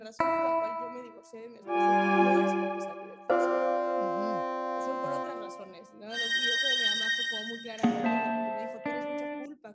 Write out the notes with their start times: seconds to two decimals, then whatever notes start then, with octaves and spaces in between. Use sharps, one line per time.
0.20 E4
1.65 G3 F4 D5 G#5
3.30 C4 F4 C5 D5 F5
6.12 G6 A#6
7.83 A#3 D4 G#4 F#5
8.04 C5 E5 A5
8.86 D4